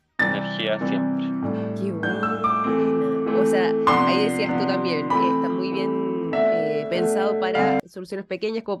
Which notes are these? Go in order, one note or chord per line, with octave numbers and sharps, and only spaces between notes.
C3 E3 G3 C4 A6
C3 E3 G3 C4
A2 G3 D4
A2 G3 D4 G6
E6
D6
E3 A3 C4
E3 A3 C4
C3 F3 B3 D4 C6
C3 F3 B3 D4
E3 A3 C4 B5
E3 A3 C4
B2 A3 D4 E5
B2 A3 D4
D3 G3 C4 F5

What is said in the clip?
energía siempre. Qué buena. O sea, ahí decías tú también, está muy bien eh, pensado para soluciones pequeñas, como